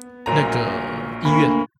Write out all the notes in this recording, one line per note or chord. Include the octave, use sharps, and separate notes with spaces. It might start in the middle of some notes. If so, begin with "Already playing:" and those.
Already playing: B3
A#1 A#2 F#3 A#3 A#5
D2 D3 A#3 B5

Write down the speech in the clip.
那个医院